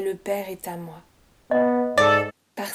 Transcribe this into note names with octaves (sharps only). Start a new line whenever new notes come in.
B3 D#5
G#2 A4 D5